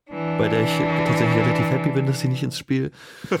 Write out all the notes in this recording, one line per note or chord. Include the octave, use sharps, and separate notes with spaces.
E3 D4